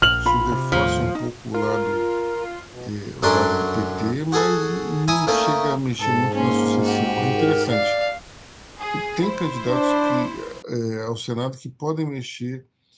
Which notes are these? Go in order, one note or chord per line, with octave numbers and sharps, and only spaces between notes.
A#1 F6 F#7
F4 B5
C3
D#2 A2 F3
D#4
F4 A#4
B2
F#2 F#3 C#4 D4 A4 C6
F#4 G#4 A4
E4 G#5 A#5 D#6
A3 A#3 C#4 D#4
G#2 A4
A#3 C#4 C6
F#4 G4
A#4
D5 F5
G#4
E4 C5
D4